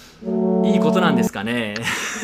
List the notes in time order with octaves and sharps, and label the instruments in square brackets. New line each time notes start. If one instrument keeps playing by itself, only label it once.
[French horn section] F#3 A3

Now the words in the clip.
いいことなんですかね。